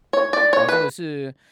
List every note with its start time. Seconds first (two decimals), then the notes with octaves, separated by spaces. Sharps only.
0.13 C#5
0.33 D5
0.53 C#5
0.69 B4